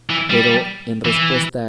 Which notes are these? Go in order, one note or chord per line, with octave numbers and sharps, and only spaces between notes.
E3
G3
E3